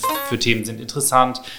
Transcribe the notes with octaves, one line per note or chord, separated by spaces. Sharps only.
C5
D#4
C#4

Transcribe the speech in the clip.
für Themen sind interessant,